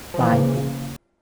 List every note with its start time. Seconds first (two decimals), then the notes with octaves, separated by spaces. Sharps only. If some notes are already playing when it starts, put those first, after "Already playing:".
0.14 F3
0.20 E3
0.26 A#3
0.33 C#3